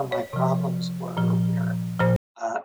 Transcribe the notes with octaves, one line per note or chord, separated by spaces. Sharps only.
C#5
C3 F3
A#2 F3
A#2 F3 C5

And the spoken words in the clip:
of my problems were, where uh,